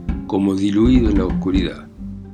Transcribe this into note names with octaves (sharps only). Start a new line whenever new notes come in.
C#4
D4
C4
A#3
A#3
F3
A3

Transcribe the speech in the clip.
como diluido en la oscuridad.